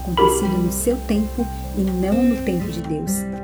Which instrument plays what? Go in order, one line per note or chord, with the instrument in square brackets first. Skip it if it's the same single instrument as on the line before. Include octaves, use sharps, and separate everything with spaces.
[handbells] D#4 F#4 G4 A#4 B5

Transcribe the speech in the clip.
acontecido no seu tempo e não no tempo de Deus.